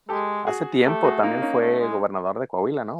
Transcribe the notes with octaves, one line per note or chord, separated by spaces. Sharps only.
G#3 G4 A4
F#4 G#4
A3 G4 A4
F#4 G#4
A#3 D#4 F4
C#4 D#4
A3
G#3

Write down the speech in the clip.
hace tiempo también fue gobernador de Coahuila, ¿no?